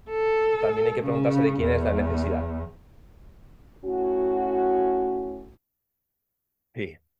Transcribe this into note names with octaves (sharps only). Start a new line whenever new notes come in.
A4
C#3
E2
A2 C#4 F#4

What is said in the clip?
también hay que preguntarse de quién es la necesidad. Sí.